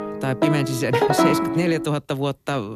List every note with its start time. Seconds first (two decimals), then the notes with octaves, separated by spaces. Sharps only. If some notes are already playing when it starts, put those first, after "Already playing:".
Already playing: D#3 G#3 D#4
0.42 E4
0.93 A#4
1.01 G#4
1.10 F#4
1.18 F#3 C#4 E4